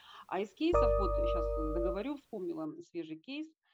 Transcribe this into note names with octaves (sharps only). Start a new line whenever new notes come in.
G1 A#4 D5 D#6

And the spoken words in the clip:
А из кейсов, вот сейчас договорю, вспомнила свежий кейс,